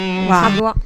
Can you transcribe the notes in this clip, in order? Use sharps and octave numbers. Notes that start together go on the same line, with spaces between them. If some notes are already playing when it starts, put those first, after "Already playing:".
Already playing: F#3
G3